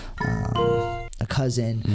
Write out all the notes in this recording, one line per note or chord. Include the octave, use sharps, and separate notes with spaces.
A#2 F6 A6 A#6
F4 A#4 F5 C6